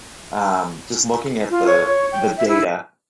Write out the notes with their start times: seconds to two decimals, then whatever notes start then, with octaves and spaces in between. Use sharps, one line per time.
1.50 F4
1.66 C#5
1.86 C#5
2.12 G5
2.37 E5
2.49 E4